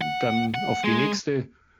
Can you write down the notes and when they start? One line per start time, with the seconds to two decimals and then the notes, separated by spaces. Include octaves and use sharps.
0.01 F#5
0.54 F#5
0.84 G#3